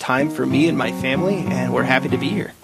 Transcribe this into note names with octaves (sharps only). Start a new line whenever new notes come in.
D#3 A#3 D#4
C3 F3 A#3 F4
F#3 C4 F#4
D#3 F#3 C4 F#4
A#2 F#3 A#3
C#3 F#3 C4
A#2 F3 C4 F#4